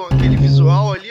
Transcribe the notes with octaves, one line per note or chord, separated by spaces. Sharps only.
C3
B3
G#3
C#3